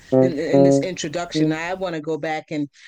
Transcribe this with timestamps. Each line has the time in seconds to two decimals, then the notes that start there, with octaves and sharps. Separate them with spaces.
0.12 C3
0.53 C#3
1.35 D#3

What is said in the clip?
in, in this introduction. I want to go back and